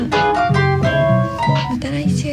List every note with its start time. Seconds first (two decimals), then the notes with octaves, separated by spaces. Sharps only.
0.12 D4 F4 G#4 B4
0.34 F#4 F5 D6
0.54 G4 C6
0.83 E4 C5 C#5
1.38 A#5 B5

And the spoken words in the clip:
また来週。